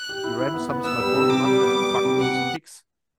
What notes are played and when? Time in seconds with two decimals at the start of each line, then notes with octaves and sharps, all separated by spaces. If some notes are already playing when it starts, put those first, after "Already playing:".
Already playing: F#6
0.09 G4
0.24 E4
0.39 E4
0.54 B3
0.69 B3
0.84 B3 E6
1.00 G3
1.15 C3
1.29 C3 D6
1.44 G3
1.60 B3
1.75 G3
1.90 G3
2.05 C3
2.20 C3 F#5
2.35 B3